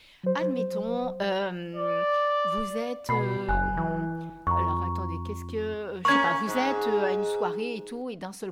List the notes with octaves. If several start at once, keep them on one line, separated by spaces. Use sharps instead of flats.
F#3 C5
D5
B2 B5 C7
F#1 G#5 F#6
E3
F2 A#5 C#6
A#3 C#4 C#6 G#6
G#2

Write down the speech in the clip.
Admettons, euh, vous êtes... euh, alors attendez, qu'est-ce que... euh, je sais pas, vous êtes euh, à une soirée et tout, et d'un seul